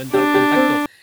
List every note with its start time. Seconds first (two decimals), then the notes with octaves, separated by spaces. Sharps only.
0.13 D4 G4
0.34 G4
0.56 C4